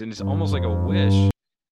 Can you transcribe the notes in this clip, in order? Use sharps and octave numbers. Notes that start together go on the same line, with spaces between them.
G2
F2
G2